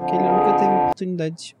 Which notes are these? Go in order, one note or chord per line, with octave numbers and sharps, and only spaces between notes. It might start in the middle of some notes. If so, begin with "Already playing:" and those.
Already playing: F2 D3 F3
A#4
G#4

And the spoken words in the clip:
Que ele nunca teve oportunidade.